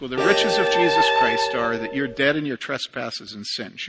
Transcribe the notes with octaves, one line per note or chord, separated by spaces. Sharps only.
G4 A#4 C#5 D#5 A5